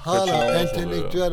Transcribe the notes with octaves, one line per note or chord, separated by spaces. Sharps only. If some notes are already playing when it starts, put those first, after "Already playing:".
F#5
G5
D5
C5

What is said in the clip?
Hala kaçınılmaz oluyor. entelektüel